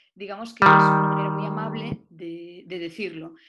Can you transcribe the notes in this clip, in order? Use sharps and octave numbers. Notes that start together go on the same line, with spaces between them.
D#3 G3